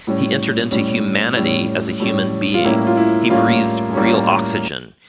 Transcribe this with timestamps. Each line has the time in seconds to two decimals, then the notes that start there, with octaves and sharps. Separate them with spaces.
0.07 A2 G3 C#4
0.71 A2 G3 C#4
1.36 A2 G3 C#4
2.00 A2 G3 C#4
2.54 F4
2.64 A2 G3 A#3 C#4 E4
2.87 F4
2.97 E4
3.30 A2 G3 A#3 C#4 F4
3.94 A2 G3 A#3 C#4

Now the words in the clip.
He entered into humanity as a human being. He breathed real oxygen.